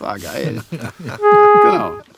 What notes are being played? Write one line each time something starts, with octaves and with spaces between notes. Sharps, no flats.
G#4